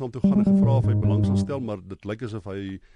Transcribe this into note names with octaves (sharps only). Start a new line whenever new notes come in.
G3
G#3
G3
A#2
G#2
G#2
G2